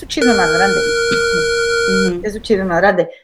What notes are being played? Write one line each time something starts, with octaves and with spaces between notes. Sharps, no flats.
A#4 F6 F#6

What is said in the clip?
su chisme más grande. Es su chisme más grande.